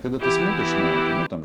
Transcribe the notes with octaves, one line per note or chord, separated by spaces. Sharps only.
E3 B3 E4 G4
G4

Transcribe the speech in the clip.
когда ты смотришь на это, ну там